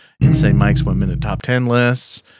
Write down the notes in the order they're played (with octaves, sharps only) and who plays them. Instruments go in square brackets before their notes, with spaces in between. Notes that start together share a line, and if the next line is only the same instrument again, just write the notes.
[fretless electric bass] A1 C3 D#3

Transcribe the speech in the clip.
Insane Mike's one minute top 10 lists.